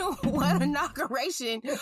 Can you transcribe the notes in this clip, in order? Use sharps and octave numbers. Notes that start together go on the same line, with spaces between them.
A#3
F3
C4
F3